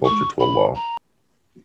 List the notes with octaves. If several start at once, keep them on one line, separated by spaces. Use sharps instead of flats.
C#6
B5
A#5